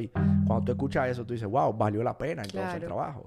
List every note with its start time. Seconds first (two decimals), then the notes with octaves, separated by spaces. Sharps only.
0.15 F#2 D#3 G3